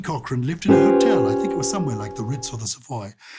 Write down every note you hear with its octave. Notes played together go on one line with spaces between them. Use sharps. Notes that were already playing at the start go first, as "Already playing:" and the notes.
C#4 F4 G4 B4 C5